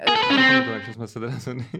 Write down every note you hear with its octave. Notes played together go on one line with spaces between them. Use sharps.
G#4
A4
B4
C#4
C4